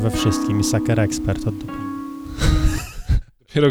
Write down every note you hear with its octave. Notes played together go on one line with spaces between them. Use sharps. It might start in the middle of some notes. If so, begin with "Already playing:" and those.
Already playing: B3
D#4
C#4
C#4
D#4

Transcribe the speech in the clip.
we wszystkim i Saker ekspert od dopingu. Dopiero